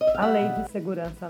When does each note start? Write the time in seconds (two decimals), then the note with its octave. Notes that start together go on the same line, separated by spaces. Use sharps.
0.01 D#5
0.07 E5
0.15 F5
0.22 G3 E5 F#5
0.41 B2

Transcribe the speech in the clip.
a Lei de Segurança